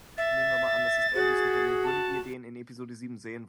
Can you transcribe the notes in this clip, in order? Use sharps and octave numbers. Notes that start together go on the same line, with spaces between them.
E5 A6
F#4 G#4
A5